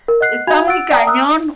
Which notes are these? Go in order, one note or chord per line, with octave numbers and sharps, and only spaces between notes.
A#4
D#5 F#5 F#6 C7
F#4 F5 G#5 B5 G#6 F7
F#5 E6 F#6 A6 D7
D5 F#5 G5 A5 A#5 D#6
E5 A#5 D#6 E6 F#6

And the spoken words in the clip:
Está muy cañón.